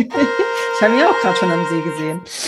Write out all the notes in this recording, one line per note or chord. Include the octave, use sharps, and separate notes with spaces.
A#4 C5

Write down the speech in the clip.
ich habe mich auch gerade schon am See gesehen.